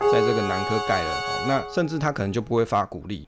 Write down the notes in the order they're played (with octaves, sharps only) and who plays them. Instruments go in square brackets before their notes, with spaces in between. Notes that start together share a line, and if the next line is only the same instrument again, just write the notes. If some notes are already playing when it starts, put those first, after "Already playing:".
[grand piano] G#4 [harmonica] C#5 F#5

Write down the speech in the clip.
在这个南科盖了，那甚至它可能就不会发股利。